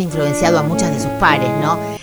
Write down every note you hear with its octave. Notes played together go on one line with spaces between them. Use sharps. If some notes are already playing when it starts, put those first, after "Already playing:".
F3 D4
A2
A3 C#4
A2 C#4
E3 G#3
E3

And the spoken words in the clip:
influenciado a muchas de sus pares, ¿no?